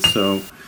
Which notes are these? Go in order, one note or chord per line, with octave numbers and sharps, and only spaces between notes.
F7